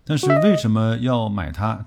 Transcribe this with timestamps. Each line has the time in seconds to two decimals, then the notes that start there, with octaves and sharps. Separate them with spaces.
0.23 F#4
0.30 E5
0.37 D#5